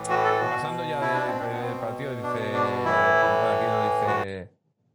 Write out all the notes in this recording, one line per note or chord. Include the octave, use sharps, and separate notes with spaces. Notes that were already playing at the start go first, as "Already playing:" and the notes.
Already playing: A2 E3
F#4
A4
B2 F#4
E4
D4
C4
D4
B3
B2 C4
D4
D4
A2 E3 E4
A2 F#4